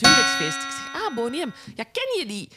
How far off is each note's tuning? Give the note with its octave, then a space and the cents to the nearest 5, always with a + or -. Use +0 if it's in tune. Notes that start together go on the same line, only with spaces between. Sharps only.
C#4 -25 F#5 +0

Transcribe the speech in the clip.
huwelijksfeest. Ik zeg, ah, Bonnie M. Ja, ken je die?